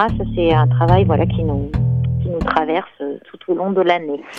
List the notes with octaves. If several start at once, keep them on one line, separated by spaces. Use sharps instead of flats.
D1
B2
A#1 F#2
E2 B2
C4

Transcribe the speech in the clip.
Ça c'est un travail voilà qui nous qui nous traverse euh, tout au long de l'année.